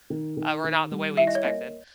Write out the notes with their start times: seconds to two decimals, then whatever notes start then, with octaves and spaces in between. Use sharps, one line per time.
0.10 D#3
0.37 D#3
0.64 D#3
0.91 G3
1.17 E4 E5
1.27 D#5
1.35 C#5
1.44 A#3 D#5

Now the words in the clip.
Uh, or not in the way we expected.